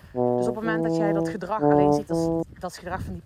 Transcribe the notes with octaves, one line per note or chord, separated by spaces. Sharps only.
B2
E3
D3
E3